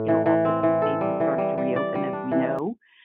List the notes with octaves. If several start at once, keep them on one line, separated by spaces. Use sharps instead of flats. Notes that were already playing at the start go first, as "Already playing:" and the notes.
Already playing: A2
E3
E3
C4
E3
A4
G3
E3
G3
G3
D5
G3
D4
E3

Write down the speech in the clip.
You know, all 50 states have started to reopen, as we know.